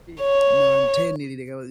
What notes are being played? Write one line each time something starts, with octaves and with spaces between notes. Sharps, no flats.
C#5